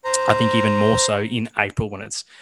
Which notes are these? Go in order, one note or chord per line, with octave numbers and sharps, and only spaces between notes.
C5 A#5